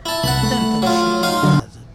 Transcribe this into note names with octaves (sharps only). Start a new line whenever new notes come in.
E4 A5
C2 F#5 A5 B5
A3
F#3 F4
D#4 F5 C6
D3 F#3 D4